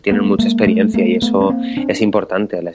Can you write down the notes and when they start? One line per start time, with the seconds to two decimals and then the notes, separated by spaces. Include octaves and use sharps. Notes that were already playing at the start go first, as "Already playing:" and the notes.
0.11 A3 B3
0.39 G#3 A#3
0.66 G3 A3
0.94 G#3 A#3
1.22 A3 B3
1.41 C#4
1.49 A#3 C4
1.77 C4 D4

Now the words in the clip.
tienen mucha experiencia y eso es importante.